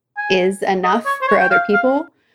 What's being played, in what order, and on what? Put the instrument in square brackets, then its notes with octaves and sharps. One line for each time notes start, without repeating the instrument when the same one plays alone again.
[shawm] G#5
D#5
C#5
C5
C#5
G5
F5
F5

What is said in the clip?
is enough for other people